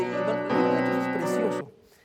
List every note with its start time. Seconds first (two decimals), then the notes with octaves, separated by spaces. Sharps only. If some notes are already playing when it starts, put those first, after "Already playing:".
Already playing: B2 F#3
0.13 D4
0.50 B2 F#3 C4
1.22 B2 F#3 D4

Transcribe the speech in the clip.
y el libro de Hechos es precioso.